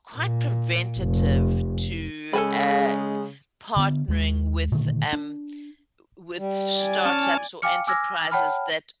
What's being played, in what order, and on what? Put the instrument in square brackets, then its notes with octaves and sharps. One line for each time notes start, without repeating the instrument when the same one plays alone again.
[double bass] A#2
F1
[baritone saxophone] C#3 [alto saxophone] G#3 [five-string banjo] A4 G#5 B5
[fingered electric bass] D3 B3
D#2 G#3
A#2 D3 D#3 A3
D4
[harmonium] G3
[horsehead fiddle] D5 G#5
[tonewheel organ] C#4 A5 F6
[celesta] F5 G5 G#5 D6 F6 C#7
G#5 D6 E6 F6 G#6 A#6
C#5 F#5 G5 A5 B5 F6